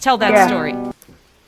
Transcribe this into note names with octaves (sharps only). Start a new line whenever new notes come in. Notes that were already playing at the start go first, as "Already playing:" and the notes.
B2 G3 B3